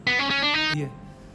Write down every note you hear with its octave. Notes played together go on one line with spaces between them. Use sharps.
B3
C#4
C#4
D4
D#4